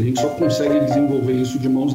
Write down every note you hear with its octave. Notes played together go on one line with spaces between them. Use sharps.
D5 F5
C5 D#5
C5 D#5
D5 F5